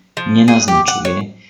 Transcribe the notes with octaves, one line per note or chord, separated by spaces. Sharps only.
F3
G#4
G4
F#5
C#5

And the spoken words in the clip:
nenaznačuje,